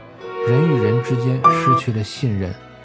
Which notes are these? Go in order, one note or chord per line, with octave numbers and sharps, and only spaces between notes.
F#4 A#4
E3 D6